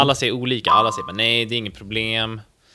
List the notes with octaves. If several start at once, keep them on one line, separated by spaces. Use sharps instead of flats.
B5 C6 D6